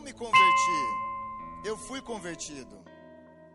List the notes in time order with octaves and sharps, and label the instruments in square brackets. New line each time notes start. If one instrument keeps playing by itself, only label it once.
[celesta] C6 C7 E7 F#7